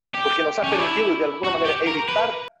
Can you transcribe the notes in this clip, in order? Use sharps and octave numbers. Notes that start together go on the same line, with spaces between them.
G4
C#4
D4
E4
F#4
G4
A#4
B4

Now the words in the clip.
porque nos ha permitido de alguna manera evitar